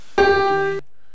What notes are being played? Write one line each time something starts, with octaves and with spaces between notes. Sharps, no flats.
G4